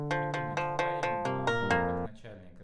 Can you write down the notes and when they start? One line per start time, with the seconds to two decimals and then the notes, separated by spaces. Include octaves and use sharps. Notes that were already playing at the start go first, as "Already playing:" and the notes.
Already playing: D3
0.11 F3
0.34 F3
0.57 F3
0.79 F3
1.03 F3
1.25 C3 A#3
1.47 A#2 A#4
1.62 G2
1.70 F2 A#3